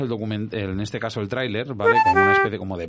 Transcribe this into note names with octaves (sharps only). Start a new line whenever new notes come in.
A#4
A5
A5
G4